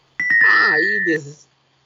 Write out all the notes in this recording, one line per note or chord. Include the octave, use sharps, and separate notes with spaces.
B6
A#6
A6